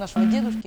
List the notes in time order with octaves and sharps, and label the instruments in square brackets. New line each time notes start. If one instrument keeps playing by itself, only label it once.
[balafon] A3